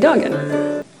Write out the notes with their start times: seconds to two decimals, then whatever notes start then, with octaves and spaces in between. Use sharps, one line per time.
0.03 C4
0.32 D3 C5 C#5
0.49 F#3 D4 G#4 D#5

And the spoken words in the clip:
Dagen.